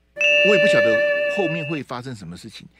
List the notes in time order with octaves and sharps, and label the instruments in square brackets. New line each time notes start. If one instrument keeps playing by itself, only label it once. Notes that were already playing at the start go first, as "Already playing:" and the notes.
[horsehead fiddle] D5 [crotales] E7 F7